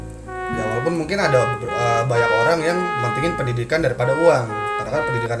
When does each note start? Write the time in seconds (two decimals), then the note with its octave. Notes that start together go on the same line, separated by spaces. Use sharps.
0.28 F#4
1.21 G#4
1.67 G#4
2.15 A#4
2.61 G#4
4.02 A#4
4.48 G#4
4.94 A#4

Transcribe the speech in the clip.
ya walaupun mungkin ada eh, banyak orang yang mentingin pendidikan daripada uang karena kan pendidikan